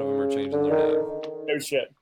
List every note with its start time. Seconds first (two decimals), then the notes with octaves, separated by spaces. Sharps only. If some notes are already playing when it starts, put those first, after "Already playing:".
Already playing: C#3
0.53 D3
0.71 D#3